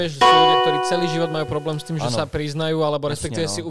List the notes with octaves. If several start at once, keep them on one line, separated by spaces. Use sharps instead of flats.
F#4 B4 C#6